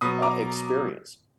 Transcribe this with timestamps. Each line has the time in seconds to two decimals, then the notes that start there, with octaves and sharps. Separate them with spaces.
0.01 B2 B5 D#6
0.04 F#3
0.22 A#5 D6